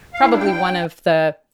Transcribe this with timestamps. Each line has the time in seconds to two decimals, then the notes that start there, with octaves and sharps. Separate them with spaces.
0.13 F5
0.22 E4
0.30 D4
0.38 G5